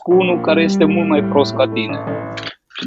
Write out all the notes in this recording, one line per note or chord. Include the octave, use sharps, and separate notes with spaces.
A#1
A#2
G3
G3
A#2
G3
A2
A2
A2
A3
A1
A1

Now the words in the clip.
cu unul care este mult mai prost ca tine. Și